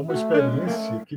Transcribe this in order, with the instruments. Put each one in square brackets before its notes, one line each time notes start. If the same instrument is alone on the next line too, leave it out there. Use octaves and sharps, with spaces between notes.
[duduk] A3 [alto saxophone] F#4
[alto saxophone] D4
[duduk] G#3 [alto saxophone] C#4
[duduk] G#3
[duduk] A3 [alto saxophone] A#3